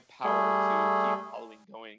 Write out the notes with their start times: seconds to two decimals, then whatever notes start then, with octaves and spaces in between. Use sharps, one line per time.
0.24 G3 A3 G#4